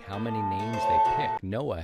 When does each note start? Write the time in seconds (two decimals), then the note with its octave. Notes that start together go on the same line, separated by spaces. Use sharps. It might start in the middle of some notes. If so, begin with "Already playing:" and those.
Already playing: A#3
0.13 A2
0.59 A3
0.73 C5
0.83 C#5
1.05 A#2 F#4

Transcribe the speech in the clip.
how many names they pick. NOAA